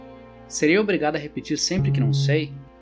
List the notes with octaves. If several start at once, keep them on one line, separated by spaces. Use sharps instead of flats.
C#3